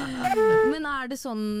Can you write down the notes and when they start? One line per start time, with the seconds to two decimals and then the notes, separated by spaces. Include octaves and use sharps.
0.24 F#5
0.29 G5
0.35 A4